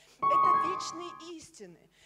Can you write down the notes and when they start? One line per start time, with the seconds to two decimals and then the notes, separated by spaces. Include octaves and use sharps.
0.22 C#6
0.33 D#6
0.43 C6
0.54 G#6
0.64 D6